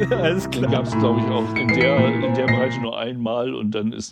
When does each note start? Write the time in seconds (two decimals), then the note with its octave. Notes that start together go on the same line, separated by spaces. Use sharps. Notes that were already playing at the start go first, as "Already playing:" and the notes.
Already playing: C2 A#6
0.15 G3
0.40 C2
0.66 A#2
0.92 A2
1.18 A3
1.44 A2
1.56 C#7
1.69 E3 C7
1.81 B6 C#7
1.97 A#2
2.23 C4
2.48 A#2 A#6 C7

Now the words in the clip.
alles Den klar. gab es, glaube ich, auch in der, in der Breite nur einmal und dann ist